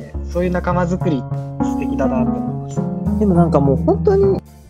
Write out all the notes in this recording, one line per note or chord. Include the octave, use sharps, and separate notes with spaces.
C#2
C#2
C#3
C#3
C#3
C#2 B3 C#4
C#2
B3
C#3 A#3
A3 B3
C#3
C#3 F3 G3
D#2 F#3 G#3
D#2 E3 F#3
D#2
D#2
C3 F3 G3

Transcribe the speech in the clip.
ねそういう仲間づくり素敵だなと思います。でもなんかもう本当に